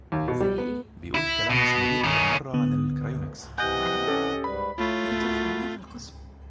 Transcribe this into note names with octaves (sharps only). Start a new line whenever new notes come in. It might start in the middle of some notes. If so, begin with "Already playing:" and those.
D#2
B2
G3
B3
E4
B2
D#3 C#4
D3 B3 D#6
C3 E3 D#5 F#5 G#5 F#6 G6
C#4 G4 A4
G#2 G3 B4 B5
A3 E4 F4 C#5
A#3 E4 F#4